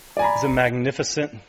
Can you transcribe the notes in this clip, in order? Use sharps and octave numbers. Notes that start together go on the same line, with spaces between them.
D5 G#5 A#5 B5